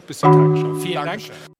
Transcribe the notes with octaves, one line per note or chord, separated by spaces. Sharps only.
D#3 D4 F#4 F#5 B5